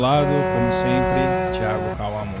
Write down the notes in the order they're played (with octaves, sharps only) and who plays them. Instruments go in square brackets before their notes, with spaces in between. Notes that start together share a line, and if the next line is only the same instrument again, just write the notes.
[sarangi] F#3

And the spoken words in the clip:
lado, como sempre, Thiago Cauamur.